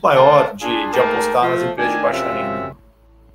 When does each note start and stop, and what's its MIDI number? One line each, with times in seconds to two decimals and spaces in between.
0.16 0.45 57
0.16 0.45 70
0.16 0.45 72
0.16 0.45 78
0.16 0.45 81
0.62 0.91 62
0.62 0.91 65
0.62 0.91 68
0.93 1.33 44
0.93 1.33 57
0.93 1.33 58
0.93 1.33 70
0.93 1.33 79
0.93 1.33 81
1.42 1.71 53
1.42 1.71 57
1.78 2.06 51
1.78 2.06 57
1.78 2.06 62
1.78 2.06 80
2.12 2.67 42
2.12 2.67 48
2.12 2.67 53
2.12 2.67 60
2.12 2.67 76
2.12 2.67 77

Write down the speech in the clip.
maior de, de apostar nas empresas de baixa renda.